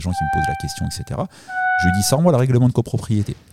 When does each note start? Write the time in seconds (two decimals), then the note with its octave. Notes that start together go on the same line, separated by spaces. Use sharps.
0.13 G5
1.49 F#5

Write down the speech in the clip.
gens qui me posent la question, etc. Je lui dis sors-moi le règlement de copropriété